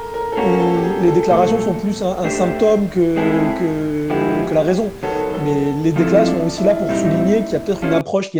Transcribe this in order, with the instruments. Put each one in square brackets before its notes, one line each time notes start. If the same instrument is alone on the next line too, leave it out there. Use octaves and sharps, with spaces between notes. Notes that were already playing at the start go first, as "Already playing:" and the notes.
Already playing: [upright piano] A4 A#4
A#4
A4
[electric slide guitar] A#3 C#4 F#4 [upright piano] A#4
[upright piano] A4
G4
G#4
A4
[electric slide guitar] A#2 F#3 A3 [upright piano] A4
[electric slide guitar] A3 D4 G4 C5 E5
[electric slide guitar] G#3 C4 E4 A4 [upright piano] G#4
[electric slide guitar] F3 G#3 B3 E4 [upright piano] G4
[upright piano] G#4
G4
[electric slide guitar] D#3 F#3 B3 [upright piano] A4
[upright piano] A4
[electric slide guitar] F3 A3 C4 E4 A4 [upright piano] F4
[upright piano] D4
E4
[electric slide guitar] A#2 G3 C4 D#4 [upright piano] E4
[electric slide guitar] A3 C#4 E4 [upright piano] F4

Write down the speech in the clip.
les déclarations sont plus un, symptôme que, que, la raison. Mais les déclats sont aussi là pour souligner qu'il y a peut-être une approche qui